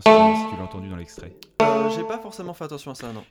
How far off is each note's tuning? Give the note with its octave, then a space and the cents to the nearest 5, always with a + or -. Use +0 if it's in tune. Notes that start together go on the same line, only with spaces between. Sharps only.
A3 -10
A3 +20